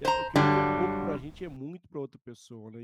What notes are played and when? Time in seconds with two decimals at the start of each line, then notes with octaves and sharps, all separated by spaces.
0.05 C5 A#5
0.36 G2 D3 F#3 G3 D4